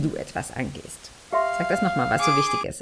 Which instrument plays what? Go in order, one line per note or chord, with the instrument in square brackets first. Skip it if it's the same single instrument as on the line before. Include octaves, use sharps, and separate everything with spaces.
[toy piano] G4 E5 C6 [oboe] F5
[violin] G#4 D6